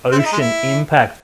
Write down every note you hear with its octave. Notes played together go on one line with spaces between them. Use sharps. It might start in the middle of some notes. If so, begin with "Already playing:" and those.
C4
E4
D#4
G#3
E4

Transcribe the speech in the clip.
ocean impact